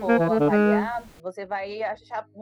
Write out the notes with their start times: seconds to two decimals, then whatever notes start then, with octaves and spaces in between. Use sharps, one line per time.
0.08 A#3
0.19 E3
0.29 A3
0.40 D3
0.50 G#3